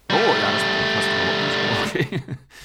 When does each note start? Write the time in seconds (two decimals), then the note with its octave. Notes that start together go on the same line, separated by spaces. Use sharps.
0.10 G3 A3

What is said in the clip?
Oh, ja, das passt überhaupt nicht, aber okay.